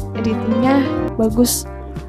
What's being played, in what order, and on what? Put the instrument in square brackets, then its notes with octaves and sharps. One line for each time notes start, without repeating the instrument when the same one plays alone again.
[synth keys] G3 A#3 A#4
B3 B4
G3 C4 C5
F4 F5
A#2 D#4 D#5